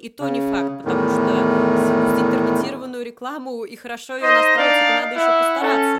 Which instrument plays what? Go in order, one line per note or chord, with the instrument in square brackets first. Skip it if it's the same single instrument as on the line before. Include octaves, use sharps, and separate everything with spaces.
[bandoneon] C#3
E2 A2 D#3
[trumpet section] D#4 C5 D#5
D4 D#4 D5 F5
E4 E5 F#5
C#4 A4